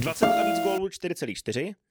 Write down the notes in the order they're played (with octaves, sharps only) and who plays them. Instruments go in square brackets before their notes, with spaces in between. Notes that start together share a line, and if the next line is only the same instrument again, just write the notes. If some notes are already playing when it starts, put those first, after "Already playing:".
[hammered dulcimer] F5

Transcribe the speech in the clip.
20 a víc gólů 4,4,